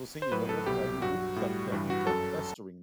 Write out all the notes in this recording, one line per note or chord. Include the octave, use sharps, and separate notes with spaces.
C5
A2 F#3 B4
A4
C2 B2 F#3 G4
G2 F#3 F#4
A2
G3
G2 E3 G3
F#4
F#2 F#3 A4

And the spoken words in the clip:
a senior, there was a guy. He did kept he kept pestering